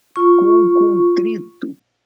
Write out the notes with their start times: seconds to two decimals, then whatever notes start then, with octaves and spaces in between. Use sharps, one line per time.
0.16 F4 C#6